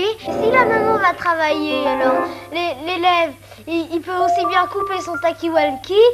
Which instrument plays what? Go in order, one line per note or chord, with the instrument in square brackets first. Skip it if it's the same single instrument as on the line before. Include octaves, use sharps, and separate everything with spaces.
[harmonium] E2 A#2 C#3 G3 C4
[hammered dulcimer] G4
C4
G#5 A5
C#3 C4 E4
D#4 F4 G#4 D5
[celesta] F5
D6
D6
F6
G5